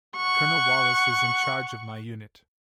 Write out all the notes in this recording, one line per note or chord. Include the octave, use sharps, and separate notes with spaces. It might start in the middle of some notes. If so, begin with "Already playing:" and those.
F#5 C#6